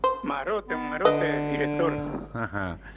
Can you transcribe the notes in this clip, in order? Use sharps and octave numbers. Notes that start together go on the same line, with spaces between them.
C5
B3
D3 B4 D#5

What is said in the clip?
Marote, un Marote director, Ajá.